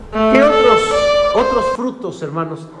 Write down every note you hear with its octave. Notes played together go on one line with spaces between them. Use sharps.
A3
A4
D5
C5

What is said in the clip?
¿qué otros, otros frutos, hermanos,